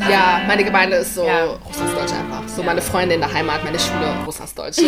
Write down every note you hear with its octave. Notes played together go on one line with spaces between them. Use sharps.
G3 A3 B3 C4 E4 G4
A1 F3 D4
A3
G#1 C#3 C4
D#4 A#4
F#2 C#3 F#3 B3 D4 F4